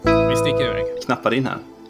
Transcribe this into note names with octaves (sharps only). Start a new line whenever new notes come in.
A1 E4 B4 D#6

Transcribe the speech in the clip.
Vi sticker iväg. Knappar in här.